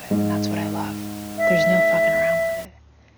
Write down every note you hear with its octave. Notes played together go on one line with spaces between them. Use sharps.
G#2
E5